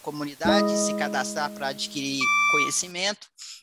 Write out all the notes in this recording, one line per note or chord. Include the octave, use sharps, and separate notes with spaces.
G#3 E4 D#5
D6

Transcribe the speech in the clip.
comunidade, se cadastrar para adquirir conhecimento